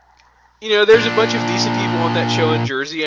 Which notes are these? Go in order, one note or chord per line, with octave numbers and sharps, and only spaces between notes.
A#2 D4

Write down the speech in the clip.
you know, there's a bunch of decent people on that show in Jersey.